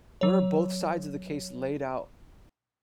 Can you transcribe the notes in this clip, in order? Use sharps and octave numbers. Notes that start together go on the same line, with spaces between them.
F#3 C#5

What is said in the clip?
Where are both sides of the case laid out